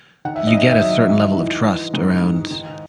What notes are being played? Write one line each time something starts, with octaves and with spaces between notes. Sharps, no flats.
D#3 F#5
E5
D#5
G#2 E5
E5
F#3 D#5
G#2
E3
E3
G#2
G#2
D#3